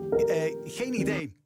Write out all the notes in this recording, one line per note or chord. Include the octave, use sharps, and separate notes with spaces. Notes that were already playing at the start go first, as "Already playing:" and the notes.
Already playing: F2 D#3 A3 G4
A#4
D#3 G3 C4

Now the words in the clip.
Eh, geen idee.